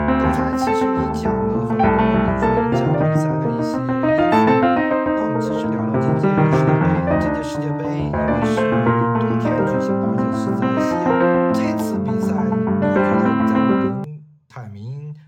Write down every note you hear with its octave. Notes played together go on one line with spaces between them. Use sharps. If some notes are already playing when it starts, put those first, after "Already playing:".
Already playing: D2
C4
D#2
C4
C4
G5
C4 A4 A5
C4
D#2
A3
C2 A4 A5
A3
A#2
A3
G5
C2 A4 A5
A3
C2
C2
A#3 A4 A5
A#3
C3 F4 F5
D#3
D5
D#3 D#4 D#5
D#3
C3
A#3
D#4
C4
C4
D#4
D#5
D#4 F4 F5
A2 A4 A5
C4 A4 A5
C4 F4 F5
C4 D#4 D#5
D#4 C5
D#4 C5
A3 C5
A3 A#4
C5
D#4
A#4
A2
A2
C3
D#3
G3
D#3
C3
D#3
F2
F2
D5
D2 D#4 D#5
D4
D4
D3
D4
D3
D2
D2 D#5
A#2 D4 D5
A3
A3 C5
A#2
A#2 A#4
A#2
A3
A#2
D#4 D5
C5
G3 A#4
C5
C4
G3
A2
C4
A2
G3
C4
D#4
F3
C4 A#4
F3 C5
C4
A2
D#4
A3
G2
A3
G2
A3
A3
G2
D4
G3 C5
A2
C4
A2
C4
G3
G3